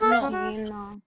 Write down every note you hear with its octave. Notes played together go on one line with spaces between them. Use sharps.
A4
F5
C#4
F#4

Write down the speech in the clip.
No, Sí, no.